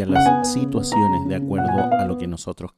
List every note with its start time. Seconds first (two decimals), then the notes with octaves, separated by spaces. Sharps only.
0.09 C#3
0.15 F#5
0.26 B3 G#5
0.42 B3
0.59 C#3
0.75 B3
0.92 G#3 A#5
1.08 C#3
1.25 C#3
1.42 C#3
1.58 A#2 F#5
1.68 G#5
1.75 B3 F#5
1.91 B3 F5
2.08 B3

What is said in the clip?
a las situaciones de acuerdo a lo que nosotros